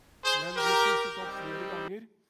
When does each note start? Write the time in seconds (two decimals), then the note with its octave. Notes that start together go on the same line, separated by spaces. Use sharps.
0.24 G#4 C5
0.56 G4 A#4
1.19 G3 C4 D#4 G4